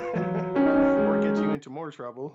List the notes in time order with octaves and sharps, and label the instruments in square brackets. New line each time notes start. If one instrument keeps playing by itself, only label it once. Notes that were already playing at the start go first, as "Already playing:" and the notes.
Already playing: [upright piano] F4 B4
F#3
[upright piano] D#3 [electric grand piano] C#4
[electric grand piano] D#4
C#4
[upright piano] G#3
D#4